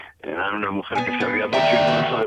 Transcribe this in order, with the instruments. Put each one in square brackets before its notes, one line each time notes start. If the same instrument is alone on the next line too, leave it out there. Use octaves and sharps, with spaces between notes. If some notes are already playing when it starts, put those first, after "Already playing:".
[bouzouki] B3 G#5
B3
[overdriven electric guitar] D#2 E5 [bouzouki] A#4 D5 G5
[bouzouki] D3 F#4 B4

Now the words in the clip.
Era una mujer que sabía mucho incluso de